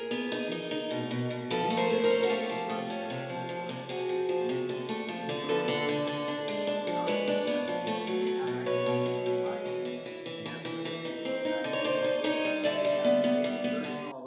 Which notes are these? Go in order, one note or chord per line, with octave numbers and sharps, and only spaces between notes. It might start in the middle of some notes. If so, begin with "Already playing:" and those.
Already playing: G#4 A#4
B3
D#4
D#4
D#4
B2
B2
B2
F3 A4 B4
A3
A#4 C5
A3
A#4 C5
C#4
F#4
A3 F4 G4
F3
A3
C#4
C3
F3
F3
C3
C3 F#4 G#4
F3
F3
C3
D3
A3
F3
D3
F3 A4 B4
D3
D3
D3
D4
G#3
D4
F3
G#3 B4 C#5
D4
B3
F3
A3
F#3
F#3
B2
B2 B4 C#5
B2
F#3
B2
G#3
E3
E3
E3
E3
E3
E3
E3
D#4
C4
D#4
D3
C#5
D3 C5 D5
D#4
D#4 C#5 D#5
G3
D3 D5 E5
G3
B3
B3
G3
B3
D3